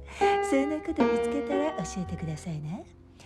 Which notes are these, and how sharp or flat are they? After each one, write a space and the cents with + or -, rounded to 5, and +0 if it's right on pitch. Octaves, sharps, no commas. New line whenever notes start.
G4 +40
A#3 +10
F#4 +45